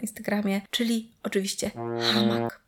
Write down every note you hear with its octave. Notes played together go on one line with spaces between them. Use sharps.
A#2
A#2